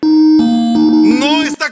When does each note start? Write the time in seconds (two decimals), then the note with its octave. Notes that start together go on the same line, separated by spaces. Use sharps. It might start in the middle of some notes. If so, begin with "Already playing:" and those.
0.03 D#4
0.39 A#3
0.75 D#4
0.92 D#4
1.11 D4